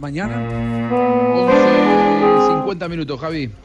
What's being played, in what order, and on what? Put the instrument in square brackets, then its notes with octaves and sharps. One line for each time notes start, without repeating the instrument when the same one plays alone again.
[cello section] A#2
[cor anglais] B3
[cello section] G#3 D4 [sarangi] C5
[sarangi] G#4
[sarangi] C4 [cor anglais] G#4